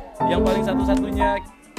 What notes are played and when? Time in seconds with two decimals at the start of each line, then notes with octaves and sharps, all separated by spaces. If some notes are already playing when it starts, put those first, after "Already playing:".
0.20 F1 A5
0.37 A3
0.54 D2
0.71 C4
0.88 F2
1.03 C4
1.20 A#5